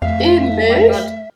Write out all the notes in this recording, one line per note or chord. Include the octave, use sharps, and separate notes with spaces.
F2 A3 E5 F5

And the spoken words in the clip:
ähnlich. Oh mein Gott,